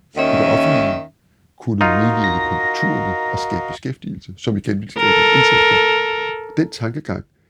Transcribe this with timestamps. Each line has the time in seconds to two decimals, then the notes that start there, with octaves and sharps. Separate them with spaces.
0.16 D#2 D#3 C#4 E5
1.81 D#4 F4 F#4 A#4 D#5 F5
2.24 A#6
4.98 A4 A#4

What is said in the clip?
i det offentlige, kunne modvirke konjunkturerne og skabe beskæftigelse, som igen ville skabe indtægter. Den tankegang